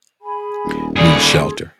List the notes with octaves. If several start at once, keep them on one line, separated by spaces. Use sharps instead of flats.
G#4 G#5 B5
D#1
D3 G#4 D5 B5
G#4 A4 C6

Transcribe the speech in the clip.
need shelter.